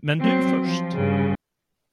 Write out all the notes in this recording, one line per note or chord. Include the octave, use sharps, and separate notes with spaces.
F#3 C4
F3
G2 C#3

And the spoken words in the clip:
men du först.